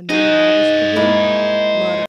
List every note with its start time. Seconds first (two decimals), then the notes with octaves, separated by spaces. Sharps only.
0.09 D#4 F#4 G#4 C5 D#5
0.96 G#3 A#3 E4